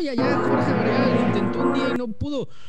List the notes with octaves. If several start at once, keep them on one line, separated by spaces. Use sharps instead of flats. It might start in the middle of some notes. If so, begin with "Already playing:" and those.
A2 C3 F3 G#3 B3
B2
B2
B2
A#2
F3 A#3 C#4 F4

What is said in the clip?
Y allá Jorge Vergara lo intentó un día y no pudo.